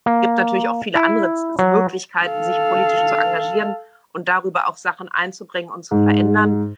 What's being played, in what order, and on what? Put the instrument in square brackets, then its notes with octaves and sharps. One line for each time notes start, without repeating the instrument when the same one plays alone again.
[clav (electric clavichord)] A#3
E4
F#3
[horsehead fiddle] A4 F5
[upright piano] G#2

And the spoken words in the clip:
gibt natürlich auch viele andere Möglichkeiten, sich politisch zu engagieren und darüber auch Sachen einzubringen und zu verändern.